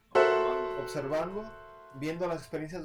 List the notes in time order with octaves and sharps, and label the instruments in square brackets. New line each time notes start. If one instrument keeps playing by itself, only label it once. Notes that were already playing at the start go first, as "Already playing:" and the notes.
[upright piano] F#4 A4 A#4 C5 E5 F#5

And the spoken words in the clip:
Observando. observando, viendo las experiencias